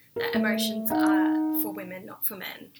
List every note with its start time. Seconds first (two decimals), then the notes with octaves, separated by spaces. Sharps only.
0.16 A#4
0.34 A3
0.90 D#4 F#5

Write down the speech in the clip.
that emotions are for women, not for men.